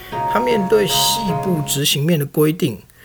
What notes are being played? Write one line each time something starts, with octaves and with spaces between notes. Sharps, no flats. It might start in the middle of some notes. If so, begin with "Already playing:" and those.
Already playing: F#4
C#3 F#3 D#4
C#3 F#3
C#3 G#3 D#4
C#3 G#3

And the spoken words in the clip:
他面对细部执行面的规定